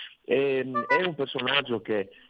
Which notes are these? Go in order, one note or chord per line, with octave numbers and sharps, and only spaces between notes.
D5
B4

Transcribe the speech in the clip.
E, ehm, è un personaggio che,